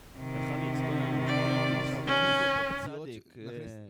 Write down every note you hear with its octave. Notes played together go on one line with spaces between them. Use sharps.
C3 D#3
D5
C#4